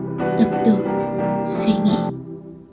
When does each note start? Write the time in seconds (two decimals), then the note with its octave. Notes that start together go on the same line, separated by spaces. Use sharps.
0.18 B3 D4 F#4 B4
0.52 B3 D4 F#4 B4
0.85 G3 A#3 D4 G4
1.18 G3 A#3 D4 G4
1.53 F3 A3 D4 G4
1.87 F3 A3 D4 G4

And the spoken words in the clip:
tâm tưởng, suy nghĩ.